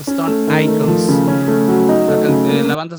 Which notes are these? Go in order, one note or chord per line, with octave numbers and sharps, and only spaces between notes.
C#4
A3
D#3
A3
F3
C#3
C#4
A3
F#3
D#4
A3
C#3
A#3